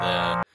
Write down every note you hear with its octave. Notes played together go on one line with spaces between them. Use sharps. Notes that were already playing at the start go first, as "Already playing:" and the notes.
Already playing: A#2 F3